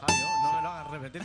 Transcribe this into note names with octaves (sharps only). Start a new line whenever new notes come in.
A5